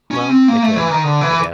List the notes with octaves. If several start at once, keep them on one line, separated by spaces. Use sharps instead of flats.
C#4
C4
A#3
A3
E3
D#3
D3
E3